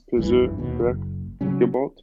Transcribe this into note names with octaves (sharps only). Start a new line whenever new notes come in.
F1 C2 G2 E3
D#2 B2
F#1
C#3 F#3 C#4